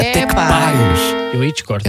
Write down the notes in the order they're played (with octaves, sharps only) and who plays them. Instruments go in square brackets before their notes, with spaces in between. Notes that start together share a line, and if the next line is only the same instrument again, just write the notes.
[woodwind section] A3 C4
[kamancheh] A#4